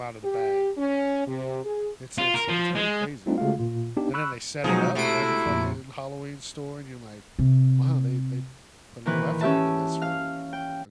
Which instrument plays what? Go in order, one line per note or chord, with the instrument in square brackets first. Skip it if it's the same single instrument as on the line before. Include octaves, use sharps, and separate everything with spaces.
[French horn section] G4
C#4
C3
G#4
[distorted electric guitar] F4
A#4
F3
G#3
[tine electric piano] G3 A3 C4 D4 D#4 F4
C#3 G#3 A3 F4 F#4 F5
A#2 F4
B3 D4 D#4 G4
B5 C#6 E6 F#6
[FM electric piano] B2 G#3 [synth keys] F3 F#3 [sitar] D#4 [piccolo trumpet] G#4
[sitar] C3 F#4 [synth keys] A3 D7 [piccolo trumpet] E4
[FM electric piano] F2 A#2
[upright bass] C3
[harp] A#2 D#3 E3 B4
C#4 G4 E5 A5
F5 F6
G5